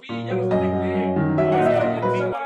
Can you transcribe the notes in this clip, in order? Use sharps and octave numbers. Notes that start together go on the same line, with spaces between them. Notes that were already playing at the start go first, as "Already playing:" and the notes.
A#2
F#3
F#2 D#5
F#3
F#2
D#3
F#3 E5
F#5
A#2
E5
A#2 D#5
F#3 B4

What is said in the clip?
vi, ya los detecté. No está ¡Ey, contigo, ensalada,